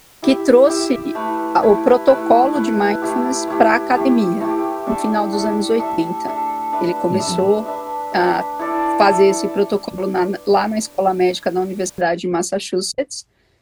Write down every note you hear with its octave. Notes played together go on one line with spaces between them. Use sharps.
E4 G4 E5
E4 G4 E5
A3 E4 B4
A3 E4 B4
A3 E4 B4
A3 E4 B4
A3 E4 G4
A3 E4 G4
A3 E4 G4
A3 E4 G4
D4 A4 E5
D4 A4 E5
D4 A4 E5
D4 A4 E5
D4 B4 E5
D4 B4 E5
D4 B4 E5
D4 B4 E5
E4 A4 D5
E4 A4 D5